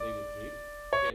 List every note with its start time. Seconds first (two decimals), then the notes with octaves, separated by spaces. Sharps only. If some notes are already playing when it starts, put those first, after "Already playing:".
Already playing: D5
0.93 C#5